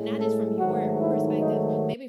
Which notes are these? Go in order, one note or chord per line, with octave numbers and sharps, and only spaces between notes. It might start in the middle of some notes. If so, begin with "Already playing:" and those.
Already playing: A2 G#3
A4
G#2 D#3 F#3 A3 F#4
E4
D#4